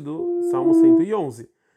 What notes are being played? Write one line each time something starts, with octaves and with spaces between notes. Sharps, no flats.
F4
E4